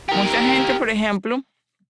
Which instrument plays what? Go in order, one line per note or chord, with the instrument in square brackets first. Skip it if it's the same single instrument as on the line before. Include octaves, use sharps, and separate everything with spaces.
[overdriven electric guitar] G4 A#4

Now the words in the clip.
Mucha gente, por ejemplo,